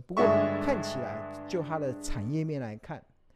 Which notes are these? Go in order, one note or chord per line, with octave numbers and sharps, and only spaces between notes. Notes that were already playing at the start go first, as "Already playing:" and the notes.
G2 D3 G#3 D4 E5 C#6